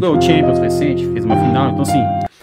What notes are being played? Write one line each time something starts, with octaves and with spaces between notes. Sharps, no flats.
F2 C3 F3 F5
D#5
G2 D#3 G5
F5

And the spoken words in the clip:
ganhou o Champions recente, fez uma final. Então, assim,